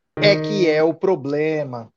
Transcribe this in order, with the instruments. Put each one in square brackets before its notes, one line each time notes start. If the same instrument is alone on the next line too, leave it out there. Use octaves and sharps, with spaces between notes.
[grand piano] D#3